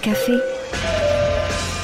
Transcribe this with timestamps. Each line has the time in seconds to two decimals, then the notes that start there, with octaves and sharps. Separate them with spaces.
0.12 C5
0.21 B4
0.31 C5
0.84 E5
0.93 D#5
1.01 D5
1.10 D#5
1.19 D5
1.37 D#5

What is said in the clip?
Café.